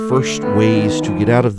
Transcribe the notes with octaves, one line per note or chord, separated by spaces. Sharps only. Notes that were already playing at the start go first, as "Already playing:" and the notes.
Already playing: A3
D3
B3
D#3
F3